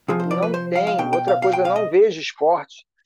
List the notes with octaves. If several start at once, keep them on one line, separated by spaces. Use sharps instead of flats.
C3 F3 G#4
C5
D5
B4
C5
F5
F5
B2 G5
G5
F5
F5
G5
F5
D#5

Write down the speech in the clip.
não tem. Outra coisa, não vejo esporte,